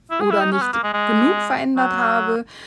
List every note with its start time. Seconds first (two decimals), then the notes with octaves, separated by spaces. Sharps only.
0.11 E4
0.21 G#4
0.31 E4
0.41 D#4
0.52 C#4
0.62 B3
0.73 A#3
0.83 G#3
0.94 G#3
1.77 F#3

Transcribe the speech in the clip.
oder nicht genug verändert habe